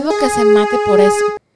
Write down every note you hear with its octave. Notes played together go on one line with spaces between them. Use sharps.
G#4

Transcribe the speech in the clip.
dudo que se mate por eso.